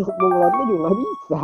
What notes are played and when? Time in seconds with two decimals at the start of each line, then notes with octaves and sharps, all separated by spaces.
0.09 E5
0.20 D6
0.31 G5
0.42 G5
0.54 C#6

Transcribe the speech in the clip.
mau ngelonte juga nggak bisa.